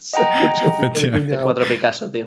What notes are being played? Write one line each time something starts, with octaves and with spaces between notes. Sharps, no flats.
D#5 F#5 G5 A#5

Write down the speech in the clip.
Cuatro Picasso, tío.